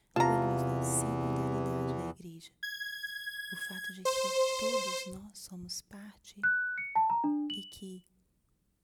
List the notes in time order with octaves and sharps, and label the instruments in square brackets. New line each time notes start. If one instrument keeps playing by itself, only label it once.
[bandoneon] E2 E3 [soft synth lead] C3 [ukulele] F4 [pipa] A5 A#5
[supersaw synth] G#6
C5
[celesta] F#6
C#7
A5
A#5
D4
F#7